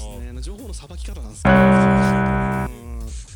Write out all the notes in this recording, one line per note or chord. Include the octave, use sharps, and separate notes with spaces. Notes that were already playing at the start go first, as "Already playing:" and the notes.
C2 C#5 F#6